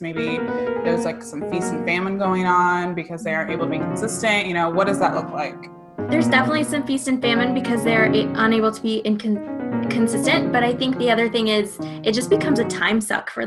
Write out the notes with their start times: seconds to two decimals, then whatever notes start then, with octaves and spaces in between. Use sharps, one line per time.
0.16 A#3 A#4
0.27 B3 B4
0.37 A#3 A#4
0.48 B3 B4
0.58 B4
0.67 A#4
0.76 G#4
0.85 A#3 A#4
1.41 G#3 G#4
1.52 F#3 F#4
1.62 A#3 A#4
1.72 A#3 A#4
2.24 F#3 F#4
3.49 F3 F4
3.59 C#3 C#4
3.70 D#3 D#4
3.80 F3 F4
3.90 F#3 F#4
4.73 F3 F4
4.87 C#3 C#4
5.01 D#3 D#4
5.15 F3 F4
5.98 G#2 G#3
6.09 B2 B3
6.19 A#2 A#3
6.29 A#2 A#3
6.40 B2 B3
7.22 C#3 C#4
7.36 F#3 F#4
7.65 A#3 A#4
7.74 C#3 C#4
7.85 D#3 D#4
7.95 F#3 F#4
8.06 C#3 C#4
9.35 D#4
9.47 C#4
9.60 B3
9.72 A#2 A#3
9.85 C#3 C#4
10.00 A#3 A#4
10.13 C#3 C#4
10.24 D#3 D#4
10.33 C#3 C#4
10.45 F3
10.54 D#3
10.96 F3
11.79 D#3
12.21 F3
12.31 D#3 D#4
12.41 F#3 F#4
12.51 G#3 G#4
12.63 F#3 F#4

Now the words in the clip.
Maybe there's like some feast and famine going on because they aren't mm-hmm. able to be consistent. You know, what does that look like? There's definitely some feast and famine because they're unable to be inconsistent consistent but i think the other thing is it just becomes a time suck for